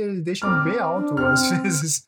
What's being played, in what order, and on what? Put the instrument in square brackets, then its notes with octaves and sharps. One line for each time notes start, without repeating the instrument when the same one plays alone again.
[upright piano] C4 D6 F6
[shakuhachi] D4
[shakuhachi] C4 [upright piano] F6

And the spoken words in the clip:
eles deixam bem alto, às vezes.